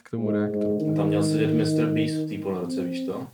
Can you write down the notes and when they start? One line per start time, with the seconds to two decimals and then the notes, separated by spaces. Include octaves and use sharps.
0.18 G#2
0.48 G#2
0.79 D#3
2.62 C4